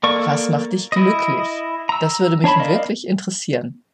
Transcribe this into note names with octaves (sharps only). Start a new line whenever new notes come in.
A#3 A4 D5 C#6
E4 D#5
A#5 E6
D4 C#5 A5 B5
A#4 D5 D#5 F5